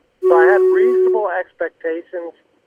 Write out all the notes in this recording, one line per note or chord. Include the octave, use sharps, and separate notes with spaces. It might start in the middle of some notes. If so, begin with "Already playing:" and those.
F#4